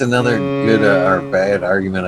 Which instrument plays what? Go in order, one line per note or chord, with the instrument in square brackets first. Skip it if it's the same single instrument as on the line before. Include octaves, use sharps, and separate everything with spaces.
[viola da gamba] C#3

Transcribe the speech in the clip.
another good uh, or bad argument,